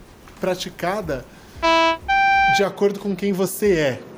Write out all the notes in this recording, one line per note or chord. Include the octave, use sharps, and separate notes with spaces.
E4
G5